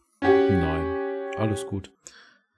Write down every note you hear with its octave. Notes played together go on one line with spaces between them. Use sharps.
C#4 F#4 G4 F#5